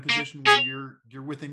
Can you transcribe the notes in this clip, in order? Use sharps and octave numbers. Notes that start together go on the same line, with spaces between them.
A#3
C#4 G#4